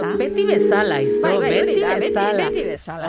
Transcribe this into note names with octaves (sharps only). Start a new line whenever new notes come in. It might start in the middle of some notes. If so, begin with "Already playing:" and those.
Already playing: D#4 G#4
G#3 G4
G#3 G#4
G4
G#4
D#4 A#4
F4 G#4
A#3 G#4
A#4
A#3 G#4
F4